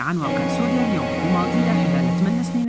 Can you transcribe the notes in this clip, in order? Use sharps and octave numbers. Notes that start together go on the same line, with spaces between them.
F2 B2 D#3 F3 C#4